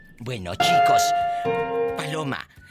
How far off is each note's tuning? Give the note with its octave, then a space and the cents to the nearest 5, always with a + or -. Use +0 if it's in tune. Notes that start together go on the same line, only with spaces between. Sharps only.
G#4 +40 D5 +0 F5 +0
C4 +30 A#4 -5